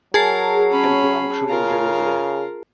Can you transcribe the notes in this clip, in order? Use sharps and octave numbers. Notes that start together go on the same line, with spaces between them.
F#3 G#4 A#4 A5 C7
C#4 B5
C#3 F4 A#4